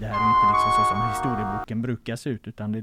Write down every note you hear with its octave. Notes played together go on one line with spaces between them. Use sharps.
G#3 D#4 F#4 C6
C#6
A#3 D#4 F#4 C#6